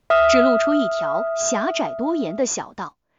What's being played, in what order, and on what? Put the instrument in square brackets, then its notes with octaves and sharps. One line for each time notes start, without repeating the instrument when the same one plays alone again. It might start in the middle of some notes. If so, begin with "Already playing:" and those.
[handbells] E5 D#6 F6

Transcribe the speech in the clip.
只露出一条狭窄多岩的小道。